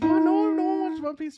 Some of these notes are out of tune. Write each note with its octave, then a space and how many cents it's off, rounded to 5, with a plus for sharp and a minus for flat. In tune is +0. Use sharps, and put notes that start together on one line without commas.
D#4 +35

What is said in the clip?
what? No, one- no one watched One Piece.